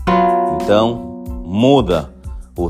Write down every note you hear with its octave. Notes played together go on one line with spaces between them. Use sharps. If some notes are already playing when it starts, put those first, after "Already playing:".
F#3 B3 F4